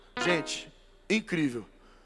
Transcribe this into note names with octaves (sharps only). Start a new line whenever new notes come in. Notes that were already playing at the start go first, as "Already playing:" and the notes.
B3 D#4 F4 G#4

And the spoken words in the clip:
Gente, incrível.